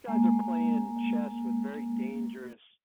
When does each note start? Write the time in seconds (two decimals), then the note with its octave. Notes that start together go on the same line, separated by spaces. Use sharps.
0.08 G#3 A#3